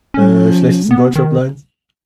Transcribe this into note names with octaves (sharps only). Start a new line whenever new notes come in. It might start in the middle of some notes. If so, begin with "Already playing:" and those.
C#4
B3
D#3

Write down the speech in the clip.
Äh, Mhm. Schlechtesten Deutschrap-Lines?